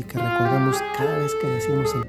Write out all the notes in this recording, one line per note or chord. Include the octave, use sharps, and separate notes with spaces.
F4
G4
G#4
A4
G#4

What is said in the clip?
y que recordamos cada vez que decimos el